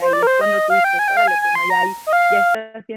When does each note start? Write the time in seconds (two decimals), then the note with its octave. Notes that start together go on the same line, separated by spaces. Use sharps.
0.02 C5
0.13 D5
0.23 A#4
0.27 C5
0.41 D#5
0.70 F5
0.84 G5
0.99 G#5
1.08 G5
1.17 F5
1.27 G#5
1.42 G#5
1.55 C6
1.70 A#5
2.07 D#5
2.13 F5